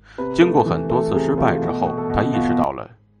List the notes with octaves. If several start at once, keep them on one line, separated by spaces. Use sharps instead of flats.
C3 B4
A3
E3
A3 A4
C3 G#4
A3 F4
B2
B2
A4
B2
B2 F4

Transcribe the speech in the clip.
经过很多次失败之后，他意识到了。